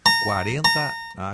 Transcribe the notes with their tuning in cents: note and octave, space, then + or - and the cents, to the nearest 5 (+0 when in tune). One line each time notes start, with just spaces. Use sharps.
A#5 -25
A#5 -25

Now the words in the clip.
40 a